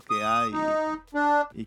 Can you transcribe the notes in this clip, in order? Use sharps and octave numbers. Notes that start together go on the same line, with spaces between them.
D#6
D#4
D4